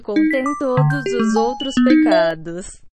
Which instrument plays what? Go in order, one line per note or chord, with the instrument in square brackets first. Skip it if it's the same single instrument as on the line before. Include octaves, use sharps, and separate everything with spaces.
[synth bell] D#4
B6
D6
D3
G6
G4
A3
G#5
F#7
B3
D#4
E5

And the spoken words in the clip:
contém todos os outros pecados.